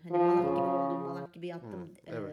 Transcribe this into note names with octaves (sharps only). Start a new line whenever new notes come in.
F3
C#3